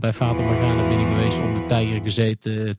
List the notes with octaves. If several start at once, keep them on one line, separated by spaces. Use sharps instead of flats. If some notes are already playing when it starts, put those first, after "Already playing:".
E2 E3 F3 F#4 B4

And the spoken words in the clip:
Bij Fata Morgana binnen geweest. Op de tijger gezeten.